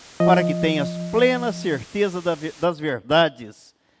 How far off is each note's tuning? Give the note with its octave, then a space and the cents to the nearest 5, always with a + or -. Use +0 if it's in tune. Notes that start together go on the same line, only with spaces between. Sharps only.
F3 -10 D#5 +0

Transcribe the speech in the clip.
para que tenhas plena certeza das verdades